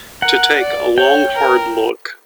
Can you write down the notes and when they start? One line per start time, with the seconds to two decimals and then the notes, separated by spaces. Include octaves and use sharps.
0.22 A#4 F#5
0.60 D5
0.97 C#5 G5
1.35 A#4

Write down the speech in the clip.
to take a long, hard look